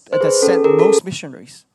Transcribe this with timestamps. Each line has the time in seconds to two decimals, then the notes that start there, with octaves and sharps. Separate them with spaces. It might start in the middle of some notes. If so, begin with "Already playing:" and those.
0.13 C5
0.21 G#4 B4
0.42 C#4 A4
0.64 G#4 A#4
0.80 A4